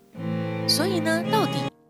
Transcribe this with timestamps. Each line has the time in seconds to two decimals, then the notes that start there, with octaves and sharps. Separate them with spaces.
0.14 A2 E3 A3 C4
1.22 C3 E3 G#3 C#4 G#4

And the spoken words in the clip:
所以呢，到底